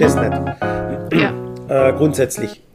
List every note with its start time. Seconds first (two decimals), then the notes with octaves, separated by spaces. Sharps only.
0.03 F2 C#3 G#3 B4 D#5
0.17 D#5 F#5
0.32 F5 G#5
0.47 F5 G#5
0.62 G#2 F3 G#3 D#5 F#5
1.20 B2 F#3
1.78 F#2 D#3 F#3 C#5 F5
2.37 G#3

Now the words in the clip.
das nicht. Äh, grundsätzlich.